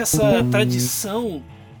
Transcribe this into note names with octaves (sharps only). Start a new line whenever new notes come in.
D#3
C#3
A#3
B2